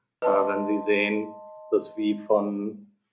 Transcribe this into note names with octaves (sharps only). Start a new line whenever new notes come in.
B4 D#5 A5 C6